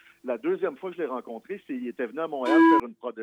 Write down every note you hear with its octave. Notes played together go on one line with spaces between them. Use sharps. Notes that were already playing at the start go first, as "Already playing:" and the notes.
E4 B5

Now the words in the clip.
la deuxième fois que je l'ai rencontré, c'est il était venu à Montréal faire une,